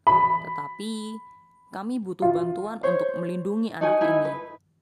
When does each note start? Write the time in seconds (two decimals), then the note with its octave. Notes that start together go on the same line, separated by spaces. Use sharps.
0.07 B5
2.22 F4
2.83 C5 C#5
3.81 D#4 F#4 G#5
4.01 D#4 E4 G#5
4.25 B4